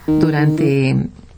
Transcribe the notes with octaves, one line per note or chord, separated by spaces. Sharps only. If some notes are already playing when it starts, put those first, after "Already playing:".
D#3
D#3
E3